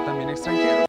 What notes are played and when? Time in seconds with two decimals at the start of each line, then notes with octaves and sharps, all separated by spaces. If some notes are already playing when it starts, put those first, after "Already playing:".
Already playing: B3 E4 G#4
0.43 B3 E4 G#4 E5